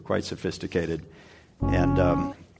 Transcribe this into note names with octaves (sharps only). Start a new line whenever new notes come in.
F#1 C#4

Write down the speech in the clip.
quite sophisticated and um,